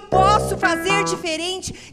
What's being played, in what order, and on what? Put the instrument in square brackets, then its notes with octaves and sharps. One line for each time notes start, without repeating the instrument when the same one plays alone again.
[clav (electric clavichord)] C2
E4
E3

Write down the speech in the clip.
posso fazer diferente.